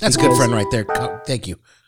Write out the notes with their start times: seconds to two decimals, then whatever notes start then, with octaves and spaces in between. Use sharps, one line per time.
0.16 E4 G4 B5
0.89 A4 D#5 F#5 G5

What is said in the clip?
That's a good friend right there. Thank you.